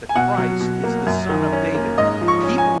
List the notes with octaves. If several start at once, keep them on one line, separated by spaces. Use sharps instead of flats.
G#5
B2 F#5
F#3
B2
A#3
F#2
D#3
C#4
A#3
G#2 D#5
F3
C#6
C#4
G#5